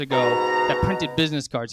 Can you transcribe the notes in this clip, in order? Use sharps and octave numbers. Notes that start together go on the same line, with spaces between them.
G#2 B2 A#5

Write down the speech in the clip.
ago that printed business cards.